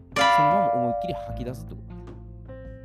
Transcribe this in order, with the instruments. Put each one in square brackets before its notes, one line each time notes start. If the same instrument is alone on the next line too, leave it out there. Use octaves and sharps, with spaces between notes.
[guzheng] D5 F5 B5